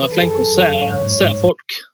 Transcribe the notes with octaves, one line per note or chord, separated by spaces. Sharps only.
E3 B4
A4
F#2 G#4
A4
F#2
F#2
G#2 C#5
G#2
G#2